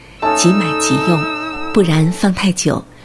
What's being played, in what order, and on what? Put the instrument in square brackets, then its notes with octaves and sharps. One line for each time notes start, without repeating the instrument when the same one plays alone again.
[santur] A3 C#4 A4 [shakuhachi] D#4 [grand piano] A5 [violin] E6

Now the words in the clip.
即买即用，不然放太久，